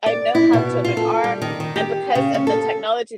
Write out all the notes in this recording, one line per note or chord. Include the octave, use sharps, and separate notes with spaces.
D5
E4
B2
F4
A4
G3
D#3
D#3
G4
C#3
C#4
A4